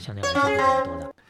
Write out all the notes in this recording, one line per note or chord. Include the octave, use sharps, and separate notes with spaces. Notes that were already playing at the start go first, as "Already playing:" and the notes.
C#5
C#4
G#4
C4